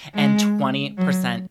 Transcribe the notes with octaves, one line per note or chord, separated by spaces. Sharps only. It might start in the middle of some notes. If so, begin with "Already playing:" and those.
G#3
F#3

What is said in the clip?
and 20%